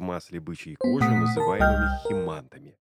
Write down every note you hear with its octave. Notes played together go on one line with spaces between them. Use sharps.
B3 C5
A#2 A3 F#5 D#6 B6
A#4 A5
C2 G3 D#5 G5 F6 G6
A#4